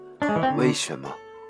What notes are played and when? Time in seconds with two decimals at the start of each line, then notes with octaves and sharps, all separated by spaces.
0.22 D4
0.29 G#3
0.36 E3
0.43 C4
0.50 D3